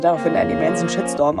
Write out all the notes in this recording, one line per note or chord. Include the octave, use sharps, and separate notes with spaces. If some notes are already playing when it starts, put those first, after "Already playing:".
Already playing: C4
C#3 A#3
F3
C#4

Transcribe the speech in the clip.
daraufhin einen immensen Shitstorm